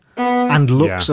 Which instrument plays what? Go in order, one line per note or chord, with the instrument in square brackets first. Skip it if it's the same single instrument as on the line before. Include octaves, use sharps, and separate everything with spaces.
[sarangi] B3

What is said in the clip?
And looks Yeah.